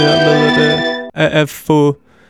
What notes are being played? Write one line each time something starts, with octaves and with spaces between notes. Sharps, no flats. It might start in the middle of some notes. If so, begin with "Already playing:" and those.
Already playing: B3 E4 G4 G6
A6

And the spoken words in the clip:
her med at øh, at, at få